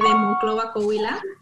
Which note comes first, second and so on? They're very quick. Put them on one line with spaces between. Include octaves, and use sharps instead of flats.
C#6 F#5 F6